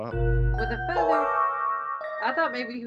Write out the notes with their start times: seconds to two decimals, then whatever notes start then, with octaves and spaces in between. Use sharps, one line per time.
0.11 G1 B2 F4 A#4 F#6
0.54 F#5 G6
0.96 A#4 B4 C#5 E5 G#5 A5
1.12 C#6 D6 E6 F6 G6 A#6
2.01 D#5 A#6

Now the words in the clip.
up. With a feather? I thought maybe he